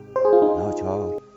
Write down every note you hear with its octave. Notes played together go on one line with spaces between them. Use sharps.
C5
G#4
F4
D#4